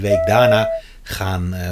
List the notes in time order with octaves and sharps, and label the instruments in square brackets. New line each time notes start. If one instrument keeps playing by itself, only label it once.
[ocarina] D#5
E5
D#5
E5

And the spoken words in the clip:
week daarna gaan